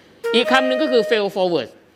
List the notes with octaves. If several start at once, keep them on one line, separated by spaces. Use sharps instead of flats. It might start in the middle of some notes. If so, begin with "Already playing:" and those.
A#4
D#5